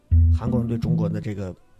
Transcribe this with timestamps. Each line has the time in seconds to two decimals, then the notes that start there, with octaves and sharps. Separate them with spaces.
0.11 E2
0.47 A3 A#3
0.83 E3